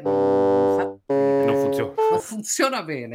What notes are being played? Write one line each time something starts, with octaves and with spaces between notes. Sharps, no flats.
G2
C#3
A4